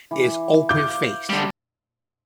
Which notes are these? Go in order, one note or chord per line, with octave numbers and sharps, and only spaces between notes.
E3 D6
F5 D6 G6
D3 G3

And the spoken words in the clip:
is open face.